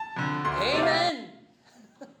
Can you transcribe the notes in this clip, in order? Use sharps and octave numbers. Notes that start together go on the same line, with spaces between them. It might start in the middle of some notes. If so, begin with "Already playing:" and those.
Already playing: A5
F2 D3
D2 C6
C3 A3 D5
F5
G5